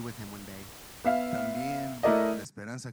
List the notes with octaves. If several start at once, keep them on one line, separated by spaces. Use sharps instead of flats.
B3 E5 F5
A3 E4 A#4 D5 D#5